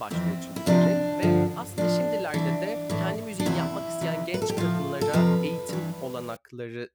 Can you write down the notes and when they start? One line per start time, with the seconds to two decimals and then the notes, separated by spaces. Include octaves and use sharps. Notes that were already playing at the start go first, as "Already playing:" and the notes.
0.11 F2 E3 C4
0.56 E4
0.66 F2 C3 F3 D4
1.23 G2 D3 F3
1.78 A2 F3 D4
2.34 G2 E3 D4
2.90 A2 E3
3.40 D4
3.46 E2 C3 E3 E4
4.01 F2 C3 E3
4.34 B4
4.42 A4
4.49 G4
4.57 A2 F3 F4
5.01 A4
5.13 F2 C3 F3 B4
5.69 G2 E3